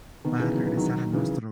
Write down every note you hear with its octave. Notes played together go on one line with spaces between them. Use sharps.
B2 D#3
C#3 E3
F#3
E3
D#3 F#3
C#3 E3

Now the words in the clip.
para regresar a nuestro